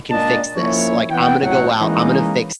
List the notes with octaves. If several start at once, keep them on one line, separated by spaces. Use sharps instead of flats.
C#2 A#2 D4 D#5 A5
F3 A#3 C#4 E4 C#5
E3 B3 F#5 G5
A1 A2 F#3 C#5 F#5
E3 G#3 A#3 C#4 D#4 B4